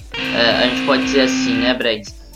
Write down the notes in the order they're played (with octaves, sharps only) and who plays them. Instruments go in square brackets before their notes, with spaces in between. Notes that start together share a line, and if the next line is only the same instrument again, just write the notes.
[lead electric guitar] C4 A#4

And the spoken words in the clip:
É, a gente pode dizer assim, né, Brad?